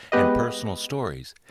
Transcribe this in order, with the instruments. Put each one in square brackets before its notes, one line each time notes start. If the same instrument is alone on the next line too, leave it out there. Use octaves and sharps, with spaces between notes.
[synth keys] G#3 B3 G4 B4 D#5